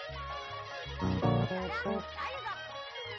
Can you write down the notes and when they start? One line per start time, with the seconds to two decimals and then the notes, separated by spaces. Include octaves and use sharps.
1.00 B1 F#2 A#5
1.22 A#1 D3 A#3 F#4 C#5 D5
1.51 F#3
1.69 D5
1.86 G3 A3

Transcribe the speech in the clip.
咋样？啥意思？